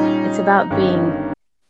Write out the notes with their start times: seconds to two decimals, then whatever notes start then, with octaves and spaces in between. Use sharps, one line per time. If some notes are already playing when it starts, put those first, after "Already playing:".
Already playing: A#2 G3 C#4 D#4
0.70 G1 G2 D#3 G3 C#4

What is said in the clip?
it's about being